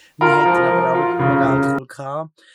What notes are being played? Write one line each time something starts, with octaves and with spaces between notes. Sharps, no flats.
F4 A#4
F3
F3
F4
C#3
C#3